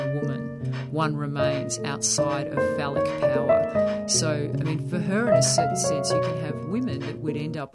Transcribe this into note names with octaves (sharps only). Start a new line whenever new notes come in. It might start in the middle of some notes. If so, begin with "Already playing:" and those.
Already playing: C#3 D5
A#3
C3
A3
A#2 D#5
A3
D#3 D5
A#3 C5
D#3 C#5
D5
A#3
E5
G#3 D#5
B2
C#3
G#3
D#5
C3 E5
F5
F#3
C#5
B2 C#5
A#3
A#2
A#3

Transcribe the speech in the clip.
a woman, one remains outside of phallic power. So, I mean, for her, in a certain sense, you can have women that would end up